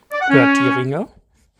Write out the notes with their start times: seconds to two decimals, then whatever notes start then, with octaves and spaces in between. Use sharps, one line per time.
0.12 D5
0.21 F#5
0.30 C#4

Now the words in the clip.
hört die Ringe